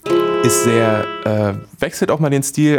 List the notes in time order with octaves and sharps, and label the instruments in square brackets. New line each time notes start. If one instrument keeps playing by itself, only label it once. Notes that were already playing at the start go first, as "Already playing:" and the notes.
[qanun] F3 G#3 [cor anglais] E4